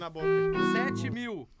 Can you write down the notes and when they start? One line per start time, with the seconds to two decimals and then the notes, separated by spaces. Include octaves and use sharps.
0.20 E3 G4
0.54 G3 B3 E4 F#4
0.89 A2